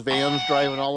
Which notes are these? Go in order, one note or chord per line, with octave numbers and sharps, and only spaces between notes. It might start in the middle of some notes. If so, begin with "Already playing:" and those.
D2 F#5